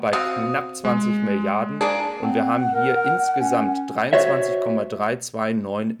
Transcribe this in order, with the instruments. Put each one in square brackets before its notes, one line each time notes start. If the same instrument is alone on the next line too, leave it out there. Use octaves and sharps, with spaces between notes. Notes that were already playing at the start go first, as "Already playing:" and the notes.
[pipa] C4 F#4 F5 [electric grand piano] D#6
[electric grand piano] G#3
[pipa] G#3 A#3 D4 [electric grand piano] G#4
[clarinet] C4 [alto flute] F#5
[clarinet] A#4
C#4
[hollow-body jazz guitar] F#4 C5 C#5 E5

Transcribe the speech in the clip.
bei knapp 20 Milliarden und wir haben hier insgesamt 23,329